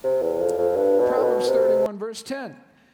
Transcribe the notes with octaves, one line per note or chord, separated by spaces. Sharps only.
C3
E2
F2
F2
G2
B2
A2
B2
C3